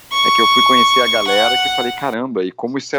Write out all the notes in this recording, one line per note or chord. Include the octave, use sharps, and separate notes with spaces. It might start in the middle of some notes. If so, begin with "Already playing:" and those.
C#6
F#5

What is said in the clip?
é que eu fui conhecer a galera que eu falei, caramba, e como isso é